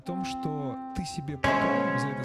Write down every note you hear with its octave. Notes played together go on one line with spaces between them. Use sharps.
C4
B2 G#3 C#4 C5 C#5 E5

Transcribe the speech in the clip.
том, что ты себе потом за это